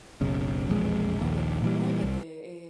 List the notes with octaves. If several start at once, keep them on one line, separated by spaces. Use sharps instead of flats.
F#1 B1 C#3
E1 A#1 F2 G#3
A#1 D#2
A#2 E3 G3
C2